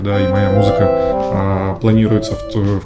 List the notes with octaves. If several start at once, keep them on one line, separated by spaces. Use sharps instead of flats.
C4 G5
G5
E3
F5
D5
C4 E5
G3
G3
A2
A2 E5
E5
D5
A2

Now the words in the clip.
да, и моя музыка а, планируется в, в